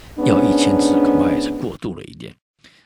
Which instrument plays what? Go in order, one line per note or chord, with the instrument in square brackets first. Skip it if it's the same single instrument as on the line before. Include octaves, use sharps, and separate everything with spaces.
[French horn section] G#2 B3 C#4 D4